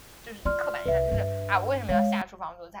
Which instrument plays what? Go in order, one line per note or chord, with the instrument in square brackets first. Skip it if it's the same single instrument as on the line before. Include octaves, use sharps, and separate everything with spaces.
[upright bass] F4 [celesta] D5 C6 F6
[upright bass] C2 [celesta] B4 E5
[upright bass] G2 D4
[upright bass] G#3 [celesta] C#5 F5